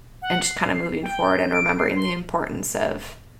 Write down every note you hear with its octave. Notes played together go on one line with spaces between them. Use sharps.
F#5
C7
G5
G6
D7
C7
C6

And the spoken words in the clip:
and just kind of moving forward and remembering the importance of